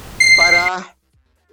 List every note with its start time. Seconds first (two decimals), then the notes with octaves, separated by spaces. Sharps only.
0.20 C7